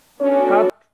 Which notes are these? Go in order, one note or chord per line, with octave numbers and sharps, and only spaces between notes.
B3 C#4 D4 F#4 A4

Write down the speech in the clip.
它